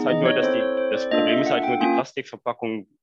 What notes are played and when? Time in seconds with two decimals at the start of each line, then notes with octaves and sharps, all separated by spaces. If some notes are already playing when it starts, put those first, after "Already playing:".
Already playing: B3 D#4 G#4
0.09 D#5
0.26 C#5
0.43 C4 E4 A4 C5
0.60 C#5
0.77 C5
0.94 D5
1.11 A#3 D4 F4 A4 D#5
1.28 E5
1.46 F#5
1.63 G5
1.81 A#3 C#4 F4 G#5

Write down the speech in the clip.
ist halt mhm. nur, dass die, das Problem ist halt nur, die Plastikverpackung